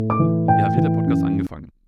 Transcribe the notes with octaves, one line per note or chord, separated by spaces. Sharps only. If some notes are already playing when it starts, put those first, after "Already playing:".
Already playing: A2
D6
E3
A2 G5
E3
F#2